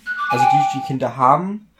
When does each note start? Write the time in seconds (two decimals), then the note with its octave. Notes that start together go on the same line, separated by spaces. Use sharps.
0.06 F#6
0.18 D6
0.30 G#5
0.42 G5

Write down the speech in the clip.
also die, die Kinder haben,